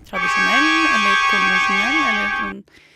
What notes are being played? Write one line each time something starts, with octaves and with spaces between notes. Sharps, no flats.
G4 G#4 C#5 G5 C#6